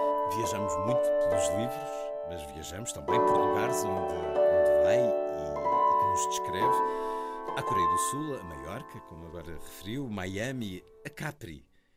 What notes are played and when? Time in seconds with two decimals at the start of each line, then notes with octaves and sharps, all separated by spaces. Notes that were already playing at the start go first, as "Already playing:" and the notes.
Already playing: A3 D4 B5
0.43 C6 E6
0.88 D5 F#5
1.32 E5 G5
3.08 F#3 A3 D4 B5 D6
3.28 G5
3.37 F#5 A5
3.66 E5 G5
3.97 G5
4.09 F#5
4.23 E5
4.35 D5 F#5
4.84 E5 G5
5.56 C6
5.65 B5
5.72 F#5 A5
6.60 A3 C4 E4 B5 D6
7.48 A5 C6
7.67 A5